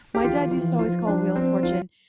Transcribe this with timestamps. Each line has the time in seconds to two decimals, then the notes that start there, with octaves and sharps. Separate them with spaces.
0.15 G4
0.24 E3 F4
0.32 F3
0.40 E3
0.49 F3 F4
0.58 E3
0.79 F3 F4
1.07 D4
1.36 C4
1.63 F4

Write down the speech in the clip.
My dad used to always call Wheel of Fortune